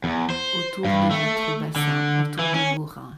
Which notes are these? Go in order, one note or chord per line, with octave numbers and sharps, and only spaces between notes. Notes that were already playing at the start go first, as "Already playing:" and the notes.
E2
C5
G2
A3
D3
E3
C#4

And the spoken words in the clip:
autour de votre bassin, autour de vos reins.